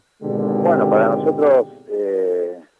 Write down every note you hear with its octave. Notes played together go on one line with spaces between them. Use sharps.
G#1 B2 D3 G#3 G4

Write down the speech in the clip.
Bueno, para nosotros, eh,